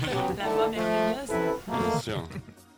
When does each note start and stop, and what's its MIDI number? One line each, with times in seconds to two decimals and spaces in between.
0.11 0.30 54
0.11 0.30 59
0.11 0.30 61
0.11 0.30 67
0.41 0.67 44
0.41 0.67 50
0.41 0.67 51
0.41 0.67 57
0.41 0.67 64
0.41 0.67 69
0.75 1.09 53
0.75 1.09 57
1.29 1.53 48
1.29 1.53 61
1.29 1.53 64
1.29 1.53 69
1.29 1.53 71
1.68 1.94 47
1.68 1.94 57
1.68 1.94 58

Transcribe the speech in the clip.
La voix merveilleuse. Bien sûr.